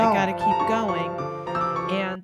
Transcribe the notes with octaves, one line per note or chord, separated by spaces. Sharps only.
G2 A5
F3
A5
A#5
G2 C#6
F3 C#6
D3 D6
F3 A#5
E6
D6
F3 C#6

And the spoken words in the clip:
going. gotta keep going and